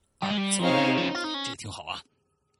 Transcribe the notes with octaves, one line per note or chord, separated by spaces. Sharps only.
G3
G#3
G3
F3 C4 D#4 G#4 C#5 F5
C3
C#3
C3
F3 C#4
D#4
F4
D#4
C#4